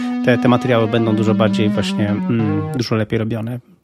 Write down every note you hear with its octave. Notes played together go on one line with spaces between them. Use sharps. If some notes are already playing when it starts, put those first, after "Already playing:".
Already playing: B3
C4
B3
A#3
G3
G3
G3
G#3
G3
F#3
G3
G3
F#3
D3
D#3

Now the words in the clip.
te, te materiały będą dużo bardziej właśnie, mm, dużo lepiej robione